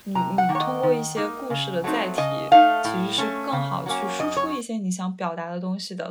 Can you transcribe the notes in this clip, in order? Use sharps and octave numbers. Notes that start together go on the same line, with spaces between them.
C3 A#5
F#5
D#3 A#3
C#5
D#5
D#3
A#3 D#4
C#3
F#3 A3 C4 D#4
C#3 D#5
A3 D#4 F5
A2
A3 C#4
C#3
F#3 A#3 C#4
F#2 D#5
C#5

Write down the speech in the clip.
你你通过一些故事的载体，其实是更好去输出一些你想表达的东西的。